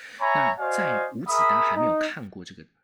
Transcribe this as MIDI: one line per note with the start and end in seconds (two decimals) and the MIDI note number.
0.21 0.50 73
0.21 0.50 76
0.21 0.50 80
0.21 0.50 82
0.21 0.50 83
0.21 0.50 85
0.59 1.08 66
0.59 1.08 72
0.59 1.08 74
0.59 1.08 75
0.59 1.08 77
0.59 1.08 80
1.28 1.74 68
1.28 1.74 70
1.28 1.74 76
1.28 1.74 83
1.28 1.74 87
1.75 2.06 63